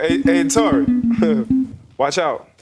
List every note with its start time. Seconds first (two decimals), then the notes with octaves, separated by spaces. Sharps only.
0.10 C#4
0.25 C#4
0.57 D4
0.72 C#4
0.88 B3
1.03 A#3
1.18 A3
1.50 C4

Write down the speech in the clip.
Hey, hey, Torrey, watch out.